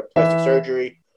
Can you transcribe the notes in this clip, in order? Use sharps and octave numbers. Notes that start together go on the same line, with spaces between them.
E3 E5